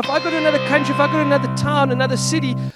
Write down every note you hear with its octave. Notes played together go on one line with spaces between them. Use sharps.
C2 C5